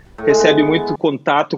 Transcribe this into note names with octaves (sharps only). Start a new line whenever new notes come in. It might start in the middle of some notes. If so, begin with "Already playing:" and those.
A2
G#3
B3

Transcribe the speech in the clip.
recebe muito contato